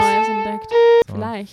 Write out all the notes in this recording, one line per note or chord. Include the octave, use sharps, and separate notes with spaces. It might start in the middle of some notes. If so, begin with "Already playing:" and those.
Already playing: A4
A#4